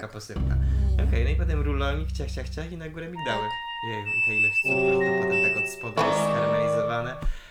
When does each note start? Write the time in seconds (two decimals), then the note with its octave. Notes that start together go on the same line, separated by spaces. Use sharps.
0.36 C2 F#2
3.16 A#5
4.05 E7
4.66 C3 F#3 G4
5.01 A#6
5.32 E7
5.97 D#3 E3 C4 E4 D5 A#5 C#6